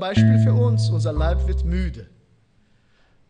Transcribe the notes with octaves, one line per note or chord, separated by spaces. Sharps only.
A2
C2